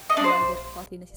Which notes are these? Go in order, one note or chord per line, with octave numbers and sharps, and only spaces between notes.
D#5
D4
C5